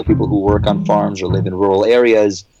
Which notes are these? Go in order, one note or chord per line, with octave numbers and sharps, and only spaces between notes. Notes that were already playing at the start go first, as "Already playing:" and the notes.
E1 C3 E3 C4
B1 F2 A2
E3 G3 G#3
A2 D#3 F3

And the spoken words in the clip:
people who work on farms or live in rural areas,